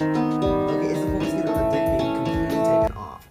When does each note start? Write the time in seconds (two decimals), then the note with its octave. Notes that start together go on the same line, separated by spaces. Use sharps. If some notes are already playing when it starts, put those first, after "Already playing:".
Already playing: D#3 C4
0.15 B3
0.42 G3
0.68 D#3
0.94 D#3
1.20 E3 C#4
1.47 A3
1.73 E3
1.99 A3 C#4
2.25 E3
2.52 A3